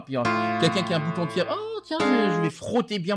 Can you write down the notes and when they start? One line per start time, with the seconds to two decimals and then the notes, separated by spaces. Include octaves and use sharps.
0.25 A2 F4
2.00 G#3 D4 G#4 F5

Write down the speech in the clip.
Puis euh, quelqu'un qui a un bouton de fièvre, oh tiens, je vais je vais frotter bien